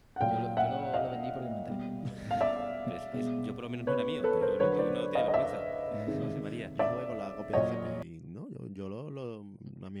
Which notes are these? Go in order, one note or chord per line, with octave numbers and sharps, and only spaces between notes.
F#5
A#2 F#3 F5 G5
E5 F#5
D#5 F5
B2 G3
F5
D5 E5
B2 G#3
B4 C#5
A4 B4
A#4 C5
D3 F#3 B4 C#5
C5 D5
D#5 F5
D#5
D5 E5
C3 D#3 G#3
D5 E5
A#2 F#3 C#5 D#5